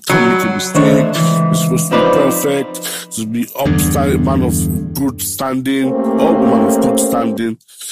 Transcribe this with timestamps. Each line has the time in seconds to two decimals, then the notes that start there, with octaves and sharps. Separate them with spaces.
0.09 F#3
0.74 D#3 A3 D4 C5 C#5
1.15 C#2 E3
1.91 F3 C4 D#4 B4 C5 D5
3.65 E2 G2 D3
5.83 A3 A#3 C4 C#4 G4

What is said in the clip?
can't make a mistake. You're supposed to be perfect. To be upstand man of good standing or woman of good standing.